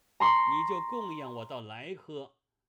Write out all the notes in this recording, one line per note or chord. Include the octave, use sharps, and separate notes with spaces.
A#5 C6 C#6